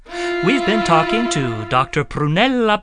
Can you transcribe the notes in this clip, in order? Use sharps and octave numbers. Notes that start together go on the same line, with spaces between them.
E4 F4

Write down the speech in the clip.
We've been talking to Dr. Prunella